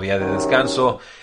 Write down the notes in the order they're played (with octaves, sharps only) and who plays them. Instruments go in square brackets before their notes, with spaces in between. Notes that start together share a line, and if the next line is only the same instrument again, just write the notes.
[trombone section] F#2 C3 D#3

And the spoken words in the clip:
día de descanso.